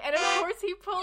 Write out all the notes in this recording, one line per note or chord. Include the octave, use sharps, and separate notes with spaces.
B3 F4 G4